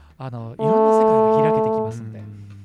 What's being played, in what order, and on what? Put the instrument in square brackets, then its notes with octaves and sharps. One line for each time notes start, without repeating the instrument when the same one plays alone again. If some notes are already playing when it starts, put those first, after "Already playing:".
[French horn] A3